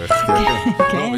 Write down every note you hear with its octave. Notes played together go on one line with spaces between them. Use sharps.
E5
G#4
A#5
C#5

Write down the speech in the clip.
בערך, כן.